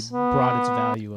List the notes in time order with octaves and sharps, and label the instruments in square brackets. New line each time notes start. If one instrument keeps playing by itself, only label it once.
[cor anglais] B3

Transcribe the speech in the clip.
that's- brought its value